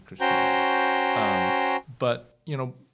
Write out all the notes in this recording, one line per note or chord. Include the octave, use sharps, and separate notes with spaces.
C#4 F#4 C5 G5 A#5 G6